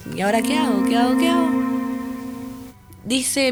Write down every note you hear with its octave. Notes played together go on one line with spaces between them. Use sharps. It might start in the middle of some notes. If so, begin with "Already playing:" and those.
A#3 C4